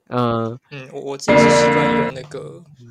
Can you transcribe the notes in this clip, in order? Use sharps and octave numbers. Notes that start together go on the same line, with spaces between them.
F2 D3 A#3 D4 C7